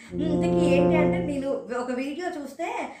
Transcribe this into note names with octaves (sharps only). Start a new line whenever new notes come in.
B1 F2 F3